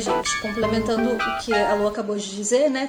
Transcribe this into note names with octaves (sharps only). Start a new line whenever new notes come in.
B3 E4 G4 A4 B4
D6 G#6 A6 C#7
A1 G#3 A3 C6
A3 G4 G5
E5 G5 D6 D#6 F6 F#6
F5 G#5 A#5